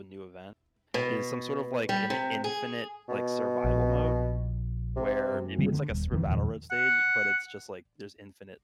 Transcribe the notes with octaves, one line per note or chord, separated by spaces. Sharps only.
B2
G3
C3
G#4
B2
A#1
C3
D3 G3 G#3 B3
D3
D#1
B1 F2 D#3 E3
E2 G2 A#2 D#3
F#5